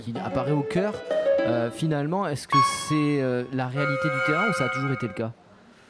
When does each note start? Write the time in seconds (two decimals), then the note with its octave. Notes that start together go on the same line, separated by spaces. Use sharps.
0.15 F#3
0.31 C#4
0.47 A4
0.77 E5
0.94 B4
1.11 D#5
1.26 C#5
1.38 E4
2.52 C#6
3.75 C5 F#5 D#6 F6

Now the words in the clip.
qui apparaît au cœur. Euh, finalement, est-ce que c'est euh, la réalité du terrain ou ça a toujours été le cas?